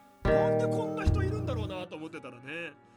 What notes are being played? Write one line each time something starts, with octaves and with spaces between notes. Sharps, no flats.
A#2 D#3 G3
A#1 F2